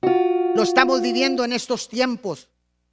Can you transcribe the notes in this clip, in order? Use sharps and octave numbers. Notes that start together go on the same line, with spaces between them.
F4 F#4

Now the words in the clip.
Lo estamos viviendo en estos tiempos.